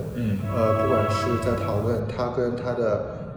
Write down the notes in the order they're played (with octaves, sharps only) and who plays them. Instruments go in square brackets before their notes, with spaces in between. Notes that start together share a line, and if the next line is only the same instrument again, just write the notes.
[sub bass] G2 [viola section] E4 C#5 E5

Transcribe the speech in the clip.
嗯，呃，不管是在讨论他跟他的。